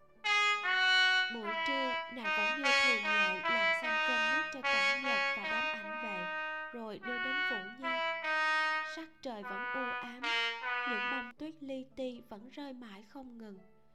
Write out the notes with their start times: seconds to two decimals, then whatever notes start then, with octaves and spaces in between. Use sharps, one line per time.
0.24 G#4
0.64 F#4
1.44 E4
2.24 D#4
2.64 C#4
3.04 D#4
3.44 E4
3.84 D#4
4.64 C#4
5.04 C#4
5.44 D#4
5.84 D#4
7.03 F#4
7.83 E4
8.24 D#4
9.43 B3
10.23 A#3
10.63 B3